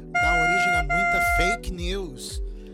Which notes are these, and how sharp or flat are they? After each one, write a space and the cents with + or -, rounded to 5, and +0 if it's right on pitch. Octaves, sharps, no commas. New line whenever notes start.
F5 +20
F5 -5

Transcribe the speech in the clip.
dá origem a muita fake news.